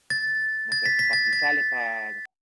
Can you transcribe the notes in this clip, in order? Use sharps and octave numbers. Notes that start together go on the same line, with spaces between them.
A6
A6
B6
B6
A6
A6